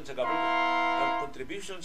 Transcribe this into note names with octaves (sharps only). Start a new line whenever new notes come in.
B3 E4 F5 A#5 C6